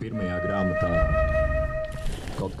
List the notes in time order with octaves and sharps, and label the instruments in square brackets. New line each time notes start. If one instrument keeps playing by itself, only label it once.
[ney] D#5
[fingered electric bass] G#1 D2 C3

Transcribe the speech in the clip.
pirmajā grāmatā kaut